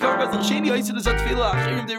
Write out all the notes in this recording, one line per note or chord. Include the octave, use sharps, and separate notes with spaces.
A2 F3 G3
G#3
G#1 G4 A#4 F#5
C3 A#3 D4 A4